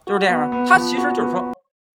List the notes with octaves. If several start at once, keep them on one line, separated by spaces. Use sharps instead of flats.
F#4
B3
B3
F3
F#4
B3